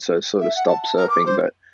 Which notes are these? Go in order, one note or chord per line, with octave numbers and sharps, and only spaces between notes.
E5
F#5
A5
A5
A#4
D6
C5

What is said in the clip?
so sort of stopped surfing, but